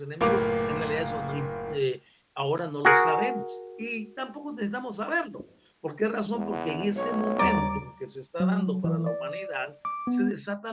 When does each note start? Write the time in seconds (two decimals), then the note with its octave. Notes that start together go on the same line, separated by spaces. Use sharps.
0.21 F#1 A2 A#3 F4 B4 D6
2.85 F#4 G#4 A#4
6.35 E2
6.96 B1 C#5
7.39 D#2 G3 D5 A#5
8.40 F#3
8.84 E3
9.06 D5
9.85 D6
10.07 B3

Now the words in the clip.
enemigos. En realidad eso no, eh, ahora no lo sabemos y tampoco necesitamos saberlo. ¿Por qué razón? Porque en este momento que se está dando para la humanidad, se desata